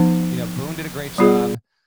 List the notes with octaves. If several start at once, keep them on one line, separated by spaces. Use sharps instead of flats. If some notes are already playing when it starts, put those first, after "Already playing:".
Already playing: F3 B3 D#4
G3 B3 F4 G#4